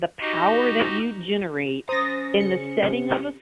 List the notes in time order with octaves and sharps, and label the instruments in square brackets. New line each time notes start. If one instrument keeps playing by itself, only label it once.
[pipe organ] D#4 F#4 G4 D#5
[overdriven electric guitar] C#4 A#5 [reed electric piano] C5 [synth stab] D#6 A6 A#6
[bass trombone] C#3 [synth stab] C#7
[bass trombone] C3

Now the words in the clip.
the power that you generate in the setting of a